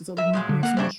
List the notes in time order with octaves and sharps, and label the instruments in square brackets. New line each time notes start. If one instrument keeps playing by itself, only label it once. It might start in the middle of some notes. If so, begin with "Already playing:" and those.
[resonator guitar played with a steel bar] A#4 E5
A#2 F#3 G#3
[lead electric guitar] D3
[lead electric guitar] A#3 [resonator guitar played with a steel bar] A#4 F#5
[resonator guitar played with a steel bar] G2 C#3 D4 [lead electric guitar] C5 E5